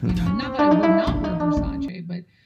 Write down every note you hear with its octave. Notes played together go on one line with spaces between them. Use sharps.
D#4
C#4
C4
D4
D#4
E4
D4
D#4
D4
C#4